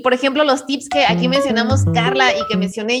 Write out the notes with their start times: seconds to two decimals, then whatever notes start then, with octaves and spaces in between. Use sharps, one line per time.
0.92 F#5
1.09 F3
1.35 C#5
1.50 A3
1.71 G2
1.87 E3
2.06 G4
2.28 D5
2.41 E6
2.53 F#3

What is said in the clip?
por ejemplo, los tips que aquí mencionamos Carla y que mencioné